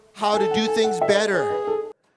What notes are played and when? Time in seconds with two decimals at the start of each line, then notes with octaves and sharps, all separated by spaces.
0.34 A4 G#5
0.51 F#5
0.68 G#5
0.84 A4 F#5
1.01 E5
1.09 D#5
1.34 G#4 C#5
1.50 B4
1.67 A4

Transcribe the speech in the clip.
how to do things better.